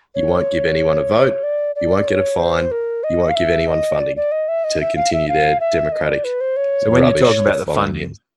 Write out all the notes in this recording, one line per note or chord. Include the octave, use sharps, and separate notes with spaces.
C#5
D5
D5
C#5
C5
A#4
D#5
F5
E5
D#5
D5
D5
D#5
E5
D#5
E5
F5
E5
F5
E5
D#5
D5
B4
C5
C#5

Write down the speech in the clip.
You won't give anyone a vote. You won't get a fine. You won't give anyone funding to continue their democratic. So when you're talking about the funding, in.